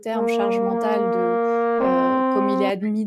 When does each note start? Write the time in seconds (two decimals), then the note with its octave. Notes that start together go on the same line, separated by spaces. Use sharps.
0.15 A#3
0.70 A#3
1.81 C4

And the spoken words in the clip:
terme charge mentale de euh, comme il est admis